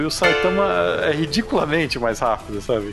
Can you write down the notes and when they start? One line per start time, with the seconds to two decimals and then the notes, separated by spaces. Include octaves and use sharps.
0.23 F4 A4 C5 D5 F5 F#5